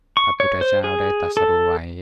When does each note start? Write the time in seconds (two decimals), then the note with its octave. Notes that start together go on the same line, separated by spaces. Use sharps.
0.17 C#6
0.40 C#5
0.61 C5
0.84 G#4
1.37 A4